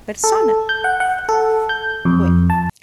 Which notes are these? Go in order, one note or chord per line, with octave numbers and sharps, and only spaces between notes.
A4
G6
F#5
F#5
A4
G6
F2
A5